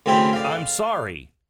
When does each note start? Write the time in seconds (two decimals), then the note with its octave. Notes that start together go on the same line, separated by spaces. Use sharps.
0.06 D2 C#3 C4 E4 G5 B5
0.33 D5 F5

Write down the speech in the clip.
I'm sorry.